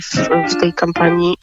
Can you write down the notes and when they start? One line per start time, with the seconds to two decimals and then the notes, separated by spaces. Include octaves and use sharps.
0.17 C4 D#4
0.31 G4
0.43 D4 F4
0.96 F4
1.04 G4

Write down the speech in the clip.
w, w tej kampanii